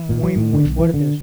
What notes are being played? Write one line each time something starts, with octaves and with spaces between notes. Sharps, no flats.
A#2
F#3
A2
D3
B1
E3
D3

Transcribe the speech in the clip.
muy, muy fuertes,